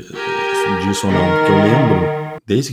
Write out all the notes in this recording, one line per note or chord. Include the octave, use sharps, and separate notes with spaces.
G4 A#4 G#5
D#3 A#4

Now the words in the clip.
eh, disso ou não, porque eu lembro desde